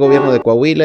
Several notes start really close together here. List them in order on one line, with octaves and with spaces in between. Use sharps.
F#4 D4 G#3 G4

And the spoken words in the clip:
gobierno de Coahuila?